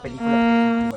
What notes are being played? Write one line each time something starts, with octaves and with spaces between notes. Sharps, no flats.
A#3